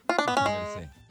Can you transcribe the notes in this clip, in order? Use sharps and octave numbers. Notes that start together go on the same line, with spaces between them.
F4
D4
B3
C#4
G#3